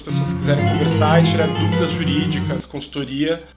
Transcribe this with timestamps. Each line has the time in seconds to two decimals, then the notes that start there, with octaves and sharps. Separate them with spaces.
0.09 C#3 F3
0.26 F2
0.42 C#3 F3
0.58 G#2 F4
0.67 F#4
0.74 E3 A4
0.82 B4
0.91 G#2 A#4
1.02 G#4
1.07 E3
1.13 F#4
1.23 G#2 F4
1.40 F3 G#4
1.55 G#2 A4
1.72 F3 B4
1.89 F#2
2.04 D#3 F#3
2.21 F#2
2.38 D#3 F#3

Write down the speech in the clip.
pessoas que quiserem conversar e tirar dúvidas jurídicas, consultoria.